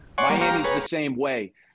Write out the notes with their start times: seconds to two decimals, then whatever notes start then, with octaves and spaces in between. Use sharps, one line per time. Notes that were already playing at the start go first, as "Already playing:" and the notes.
0.18 C#5 D5 F#5 G#5 C6 C#6
0.30 G3 A#3
0.41 G4 F5 A#5
0.64 G#4 B4 C#5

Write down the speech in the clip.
Miami's the same way.